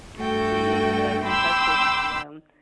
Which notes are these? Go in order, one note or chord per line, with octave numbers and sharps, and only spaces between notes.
G2 A3 F#4 A4 G5
G5 B5 C6 D6 E6 G6